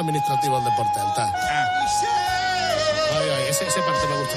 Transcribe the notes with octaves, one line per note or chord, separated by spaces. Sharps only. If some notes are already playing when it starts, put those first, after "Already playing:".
Already playing: G#5
F#5
G#5
F#5
D#5
C#5
C5